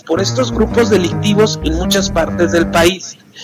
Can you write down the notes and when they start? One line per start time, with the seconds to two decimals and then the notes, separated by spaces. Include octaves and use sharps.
0.17 A#2
0.53 B1
0.71 G2
0.95 G#2
1.11 D#3
1.62 B1
1.84 G3
2.01 D1
2.27 G2
2.62 G1